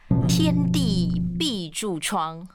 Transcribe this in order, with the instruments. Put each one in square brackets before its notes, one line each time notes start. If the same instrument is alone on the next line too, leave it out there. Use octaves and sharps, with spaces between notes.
[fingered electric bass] G1 B2 F3 C#4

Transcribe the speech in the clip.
天地必住窗。